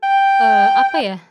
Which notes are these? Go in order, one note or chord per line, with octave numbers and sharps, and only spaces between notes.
G5